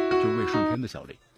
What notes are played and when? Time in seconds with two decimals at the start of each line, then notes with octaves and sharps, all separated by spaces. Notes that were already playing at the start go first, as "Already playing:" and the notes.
Already playing: E4 F#4
0.11 F#4
0.54 D#4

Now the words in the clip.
就是为顺天的效力。